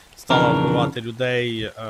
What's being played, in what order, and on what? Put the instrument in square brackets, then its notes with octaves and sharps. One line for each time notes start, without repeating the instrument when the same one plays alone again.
[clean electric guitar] F2 C#3 E3 D4 A#4